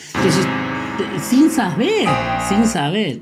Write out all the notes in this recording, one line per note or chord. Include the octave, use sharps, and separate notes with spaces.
E2 G#2 C3 F#3
A#1 C5 G5 G#5 D#6 D7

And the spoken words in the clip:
entonces, eh, sin saber, sin saber.